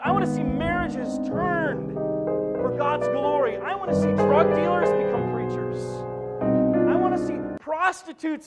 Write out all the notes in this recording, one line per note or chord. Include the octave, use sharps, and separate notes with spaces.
G#1 G#2 D#3 B3
B3 D4
C4 D#4
C2 C3 D#3 G#4 C5
G4 B4
D#4 G4
G#4 C5
C5
B1 B2 B4 D5
B4 D5
B4 D5
G4 B4
G1 G2 D#3 B4 D5
B4 D5
G#4 C5
G4 B4
B4 D5
G#4 C5
B1 B2
C2 B2 C4 D#4
D4 F4